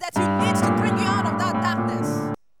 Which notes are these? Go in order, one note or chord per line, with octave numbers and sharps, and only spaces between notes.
G2
A2
A#2
A2
A2
G2
A2
A#2
D3